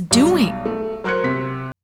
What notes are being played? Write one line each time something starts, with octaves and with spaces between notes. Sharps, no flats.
B1 F#3 G3
A3
F#3 A#4 C5 F#6 G#6 C#7
C3 C4 B6